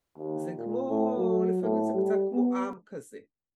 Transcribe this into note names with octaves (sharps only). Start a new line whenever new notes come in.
D#2
A#2
A2
F#3
A2
G3
B3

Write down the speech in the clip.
זה כמו, לפעמים זה קצת כמו עם כזה.